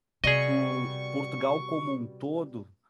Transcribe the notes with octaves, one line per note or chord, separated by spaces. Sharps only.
C3 G3 B3 F#4 G#4 D#5 C#6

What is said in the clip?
o Portugal como um todo,